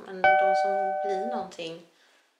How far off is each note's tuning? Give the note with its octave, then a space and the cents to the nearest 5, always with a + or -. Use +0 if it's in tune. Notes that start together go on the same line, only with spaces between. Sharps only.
D5 +35 F#5 +45